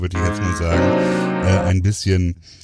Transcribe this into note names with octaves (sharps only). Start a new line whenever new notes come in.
G#2
C3 F#3 A#3 C4 D4 D#4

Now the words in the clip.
würde ich jetzt mal sagen, äh, ein bisschen